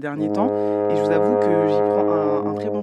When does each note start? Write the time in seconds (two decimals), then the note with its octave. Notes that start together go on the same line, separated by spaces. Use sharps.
0.16 G#2
2.41 G#2